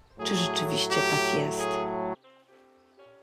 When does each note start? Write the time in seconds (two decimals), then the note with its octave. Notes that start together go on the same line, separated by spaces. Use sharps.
0.18 A2 F#3 A3 G#4
0.89 G4
1.59 G#4